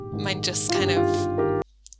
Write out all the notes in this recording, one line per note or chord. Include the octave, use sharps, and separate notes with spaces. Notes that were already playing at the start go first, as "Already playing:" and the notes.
Already playing: A#1 G#2 D#3 G4
A#1 G#2 D#3
F4
G1 G2 D#3 G4
G4
F4
G4
D#3 G4 A#4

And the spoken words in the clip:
Mae'n just kind of